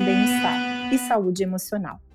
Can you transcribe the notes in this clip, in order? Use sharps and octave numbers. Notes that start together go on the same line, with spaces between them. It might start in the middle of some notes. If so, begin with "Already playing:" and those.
Already playing: B3